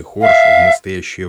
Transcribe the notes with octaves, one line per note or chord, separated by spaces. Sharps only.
E5 F5